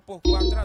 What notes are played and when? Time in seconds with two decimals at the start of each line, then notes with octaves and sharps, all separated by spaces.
0.25 A#1 D#4 F4
0.40 E4 F#4